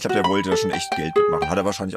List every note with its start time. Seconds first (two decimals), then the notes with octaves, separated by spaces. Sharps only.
0.09 F#4
0.24 B5
0.52 A4
0.73 G5
0.92 G5
1.16 G#4
1.42 G5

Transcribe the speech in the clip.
glaube, der wollte da schon echt Geld mitmachen. Hat er wahrscheinlich